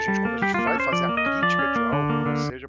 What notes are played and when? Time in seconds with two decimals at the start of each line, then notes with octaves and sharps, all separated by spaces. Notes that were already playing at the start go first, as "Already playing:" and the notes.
Already playing: A4
0.08 G3
0.25 A#3
0.42 G3 G4
0.54 A#3 F4
0.67 A4
0.75 C#4 C5
0.92 F3 D5
1.09 A#3
1.17 D#5
1.26 C#4
1.42 F3 D5
1.59 C#4
1.76 A#3
1.93 D3
2.10 A#3
2.26 D3